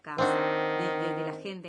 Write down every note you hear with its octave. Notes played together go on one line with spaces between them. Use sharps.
D#3 C4 D4 F#4